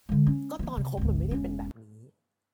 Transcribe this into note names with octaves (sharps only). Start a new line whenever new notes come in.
D3 G#3
C#4
E3 A#3
C3
G#1 D2
E1 C#4